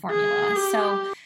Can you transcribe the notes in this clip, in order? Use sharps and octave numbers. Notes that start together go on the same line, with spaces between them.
G#4
G4